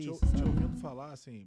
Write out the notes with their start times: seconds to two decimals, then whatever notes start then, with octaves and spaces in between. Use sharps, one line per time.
0.22 C#4
0.34 C#4
0.46 D#3
0.57 B3